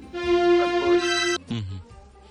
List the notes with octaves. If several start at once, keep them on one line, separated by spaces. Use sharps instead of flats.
F4
E6 G6 B6